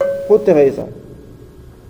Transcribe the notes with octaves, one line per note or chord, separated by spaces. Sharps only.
C#5